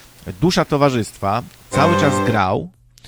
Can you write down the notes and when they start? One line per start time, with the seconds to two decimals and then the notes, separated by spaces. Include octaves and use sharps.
1.73 G2 C5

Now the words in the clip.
dusza towarzystwa, cały czas grał,